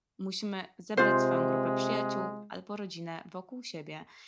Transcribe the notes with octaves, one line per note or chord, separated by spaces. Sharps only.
C3 G#3 F4 C5